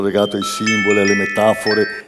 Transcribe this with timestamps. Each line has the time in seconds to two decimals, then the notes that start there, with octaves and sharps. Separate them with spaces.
0.18 G7
0.42 E6
0.66 A6 C#7 E7 G7
0.90 D#7
1.05 A6 B6
1.67 G6 A#6